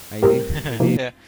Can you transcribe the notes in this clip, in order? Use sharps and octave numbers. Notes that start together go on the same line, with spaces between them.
A2 G3 C4 G4 A#4
C3 F3 A#3 D#4